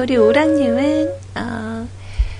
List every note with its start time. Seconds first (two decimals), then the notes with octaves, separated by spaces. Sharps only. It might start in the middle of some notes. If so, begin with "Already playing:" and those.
0.16 C#5
0.42 C#5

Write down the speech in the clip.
우리 오랑님은, 어,